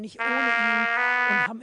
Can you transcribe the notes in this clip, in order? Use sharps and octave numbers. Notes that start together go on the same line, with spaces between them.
A#3
B3